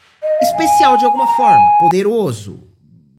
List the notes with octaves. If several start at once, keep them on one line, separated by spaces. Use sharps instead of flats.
D#5
F5
G#5
A#5
A#5
G#5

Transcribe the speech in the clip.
especial de alguma forma, poderoso,